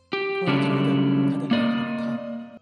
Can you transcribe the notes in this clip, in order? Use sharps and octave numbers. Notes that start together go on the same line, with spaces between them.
G4
C#3 F#3 G3 A3 C#4 D4
A#3 D5 D#5